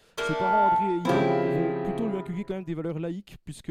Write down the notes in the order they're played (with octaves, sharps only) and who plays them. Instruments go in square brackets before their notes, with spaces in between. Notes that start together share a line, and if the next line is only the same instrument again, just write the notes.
[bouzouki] A3 A#3 D4
[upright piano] C#3 F3 C4 [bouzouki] E4 G4